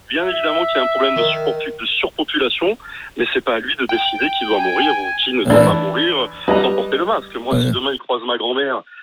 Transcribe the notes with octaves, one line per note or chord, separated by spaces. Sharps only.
E5
D#3
G5
G#5
E3 D4
G3 B4 D#5 A#5